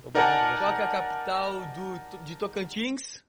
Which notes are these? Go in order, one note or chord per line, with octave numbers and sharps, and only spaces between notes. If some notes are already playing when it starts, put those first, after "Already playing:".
D#4 A#4 D5 F#5 G#5 A5